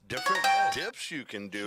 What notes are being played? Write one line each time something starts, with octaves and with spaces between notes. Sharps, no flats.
F#5
C#5
A#5
G5